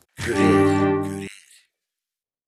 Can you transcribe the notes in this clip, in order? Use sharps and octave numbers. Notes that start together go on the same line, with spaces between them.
G2 D#3 G3 D4 G4